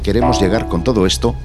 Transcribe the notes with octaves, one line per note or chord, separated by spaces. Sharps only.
D4 E4 F#4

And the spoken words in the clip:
queremos llegar con todo esto